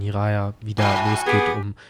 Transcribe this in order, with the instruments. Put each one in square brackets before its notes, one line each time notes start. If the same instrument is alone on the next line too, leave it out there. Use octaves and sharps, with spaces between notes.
[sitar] G#2 [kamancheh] F#4 G#5
[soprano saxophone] B3 [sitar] G4 [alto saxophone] G#4